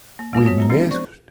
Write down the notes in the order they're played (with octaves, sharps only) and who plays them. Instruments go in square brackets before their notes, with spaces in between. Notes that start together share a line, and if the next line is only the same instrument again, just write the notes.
[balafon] A#3
G#3 A#3 F4 F#4
B3 F#4 C#5
F#3 B3 A#5
F3 G#3 C4 D4
C5 D5 C#6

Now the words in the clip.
we've missed